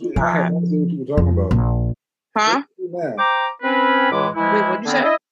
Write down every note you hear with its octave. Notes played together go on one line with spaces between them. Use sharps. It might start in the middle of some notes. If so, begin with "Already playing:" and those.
F3
F2
A#1
C5 G5 A#5 D6
C4 C#4 B4
C#2 A2 E3 G#3 B5 D6
E3 F3 G#3 E4
D3 D#3 B3 C4 E4 G#4
E4 D#5 E5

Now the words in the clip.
week. I had no idea what you were talking about. Huh? What do you do now? Wait, what'd you say?